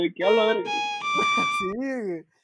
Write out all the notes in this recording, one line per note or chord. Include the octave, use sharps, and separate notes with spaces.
A#4
G#5
D6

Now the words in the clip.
de que a la verga. sí, güey.